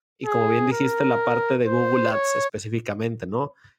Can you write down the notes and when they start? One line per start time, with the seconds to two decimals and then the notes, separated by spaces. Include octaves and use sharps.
0.26 G#4
0.72 A#4
1.66 C5
2.12 C#5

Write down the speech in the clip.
y como bien dijiste, la parte de Google Ads específicamente, ¿no?